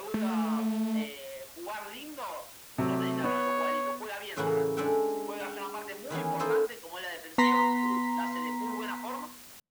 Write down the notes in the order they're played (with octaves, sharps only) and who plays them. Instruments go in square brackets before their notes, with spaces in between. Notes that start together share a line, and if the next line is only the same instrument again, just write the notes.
[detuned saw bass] A3
[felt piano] C3 F#3 [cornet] A3
[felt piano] B3 [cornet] C#5
[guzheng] A2 C#3 E3 A#3 E4 F#4
G#3 D4 A4 E5 F#5 G5
F#5
D#3 E3 B3 C#4
A#3 D#4 E4 A4 C5 D#5
[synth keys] B3 A#5 C6 B6